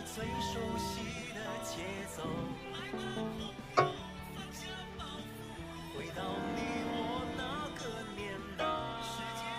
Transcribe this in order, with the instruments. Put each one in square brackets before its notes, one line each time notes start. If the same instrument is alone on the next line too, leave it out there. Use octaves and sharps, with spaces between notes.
[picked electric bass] D2 G2 C#3 [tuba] G3 [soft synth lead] A#5
[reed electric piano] D5 E5 A#5 C#6
B2 D3 D#3 F#3 G#3 C4
G4
A3 F#4
E3 A3
[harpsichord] C#3 C#4 F#4 D#5 F5 C#6
[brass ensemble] F#2 D#3 [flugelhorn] A#3 [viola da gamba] B3 D4 C5
[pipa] D#4 F#4 D#5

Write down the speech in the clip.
最熟悉的节奏。回到你我那个年代，时间